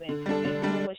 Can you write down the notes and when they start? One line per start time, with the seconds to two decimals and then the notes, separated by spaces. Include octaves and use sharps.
0.09 D3
0.26 G3 D4 A4
0.45 D3
0.62 G3 D4 A4